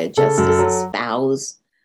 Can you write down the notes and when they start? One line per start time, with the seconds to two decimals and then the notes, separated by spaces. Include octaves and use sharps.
0.17 C#3 A4
0.38 F#2
0.49 A4
0.59 F#3